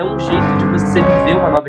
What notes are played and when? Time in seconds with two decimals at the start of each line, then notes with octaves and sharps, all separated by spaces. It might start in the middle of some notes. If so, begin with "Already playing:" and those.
Already playing: C#2 C#3 E3 C4
0.27 G#1 G2 D3
0.96 C#2 B2 C#4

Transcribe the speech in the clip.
é, um jeito de você viver uma nova